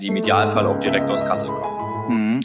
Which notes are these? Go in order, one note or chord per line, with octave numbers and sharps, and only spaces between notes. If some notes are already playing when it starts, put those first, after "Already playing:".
A3
G#2
G#3
C#2
C#3
C#2 E5
D#5
G#3
E5
C#2 D#5
A2 D#5
G#3 B5
G#3 G#5
A2 B5
A2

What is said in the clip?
die im Idealfall auch direkt aus Kassel kommen. Ne? Mhm.